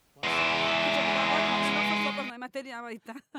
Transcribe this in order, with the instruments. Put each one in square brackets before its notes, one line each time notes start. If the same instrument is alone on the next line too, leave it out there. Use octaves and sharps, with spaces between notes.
[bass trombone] E2 [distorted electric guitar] G#3 E5